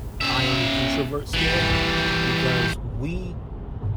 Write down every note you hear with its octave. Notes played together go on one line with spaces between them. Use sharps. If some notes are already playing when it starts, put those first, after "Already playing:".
C#3 E5
E3 G3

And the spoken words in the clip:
high on the introvert scale because we